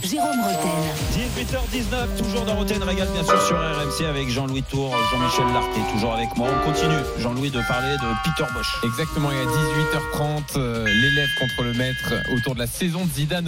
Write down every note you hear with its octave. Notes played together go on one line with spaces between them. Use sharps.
F5
D#3
G3
B4 D5 D#6
D5 B5
E3
C3 F#4
G5
D2 G4 D5 F5
A#4
G5 F6 A6 C7
C#6 D#6
D#4
A#4
G#6 C7 D#7 F7 G7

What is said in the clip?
Jérôme Roten. 18h19, toujours dans Roten Régal, bien sûr, sur RMC avec Jean-Louis Tour, Jean-Michel Larquet, toujours avec moi. On continue, Jean-Louis, de parler de Peter Bosch. Exactement, et à 18h30, euh, l'élève contre le maître autour de la saison de Zidane